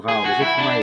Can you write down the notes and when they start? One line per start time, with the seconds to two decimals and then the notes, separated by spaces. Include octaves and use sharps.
0.08 G#4
0.25 F#4
0.42 E4
0.58 D4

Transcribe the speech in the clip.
verhaal, daar zit voor mij